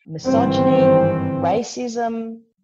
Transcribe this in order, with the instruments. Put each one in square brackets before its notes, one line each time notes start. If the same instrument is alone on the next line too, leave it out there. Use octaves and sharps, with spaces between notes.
[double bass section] G1 G#2 D#3 E3 G3 C4